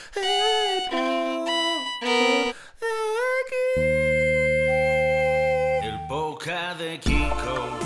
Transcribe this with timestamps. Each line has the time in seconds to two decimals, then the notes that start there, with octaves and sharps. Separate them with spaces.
0.22 F#5
0.91 C4
1.46 B5
2.01 B3 A#4
3.76 D#2
4.68 G5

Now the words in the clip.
El Podcast de Kiko. El Podcast de Kiko.